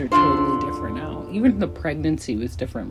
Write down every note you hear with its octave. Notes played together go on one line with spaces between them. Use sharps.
F2 D3 D4 F4 C5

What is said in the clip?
are totally different now. Even the pregnancy was different